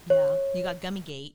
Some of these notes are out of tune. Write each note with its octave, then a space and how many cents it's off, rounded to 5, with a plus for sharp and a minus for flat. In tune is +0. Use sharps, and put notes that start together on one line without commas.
C#5 -20